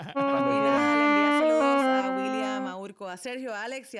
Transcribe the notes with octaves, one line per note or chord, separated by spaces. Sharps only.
C#4
D4
D#4
C#4
C4
C4